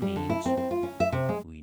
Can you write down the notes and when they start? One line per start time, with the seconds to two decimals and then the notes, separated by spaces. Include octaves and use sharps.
0.02 G3
0.16 D3
0.30 E4
0.46 C4
0.57 C4
0.71 F4
0.83 C#4
1.00 E5
1.12 C3
1.29 G#3